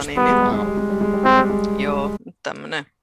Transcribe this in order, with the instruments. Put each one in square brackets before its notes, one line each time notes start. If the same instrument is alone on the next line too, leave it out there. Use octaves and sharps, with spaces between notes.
[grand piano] G3 [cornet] B3
[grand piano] G#3
G3
G#3
G3
G#3
G3
G#3
G3
[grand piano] G#3 [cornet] C4
[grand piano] G3
G#3